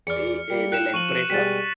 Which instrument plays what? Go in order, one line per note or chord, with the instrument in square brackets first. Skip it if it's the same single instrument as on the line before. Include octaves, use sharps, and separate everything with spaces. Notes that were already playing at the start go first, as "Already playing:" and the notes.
[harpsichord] E2 D5 C#6 [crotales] F6 C#7
[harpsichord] G3 A#3
[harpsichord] D#4 F5 G5 [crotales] F#6 E7
[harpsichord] F3 [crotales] C#6 D#7 F#7
[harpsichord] B2 G3 G#3 [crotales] A6 B6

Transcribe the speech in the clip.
eh, eh, de la empresa